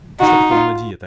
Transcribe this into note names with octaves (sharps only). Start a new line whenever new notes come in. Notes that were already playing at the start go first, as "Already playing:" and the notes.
D#4 F#4
F4